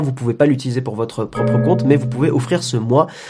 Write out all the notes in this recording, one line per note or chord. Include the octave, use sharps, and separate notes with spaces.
B2 A3 A#3 G#4 C5 D5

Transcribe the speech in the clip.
vous ne pouvez pas l'utiliser pour votre propre compte, mais vous pouvez offrir ce mois.